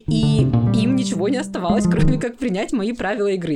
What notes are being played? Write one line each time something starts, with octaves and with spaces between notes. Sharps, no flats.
D#3
D3
C3
A#2
G3
G#3
F3
D#3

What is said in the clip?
И им ничего не оставалось, кроме как принять мои правила игры.